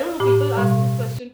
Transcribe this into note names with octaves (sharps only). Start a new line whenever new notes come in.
A2 G4 D6
B2 G3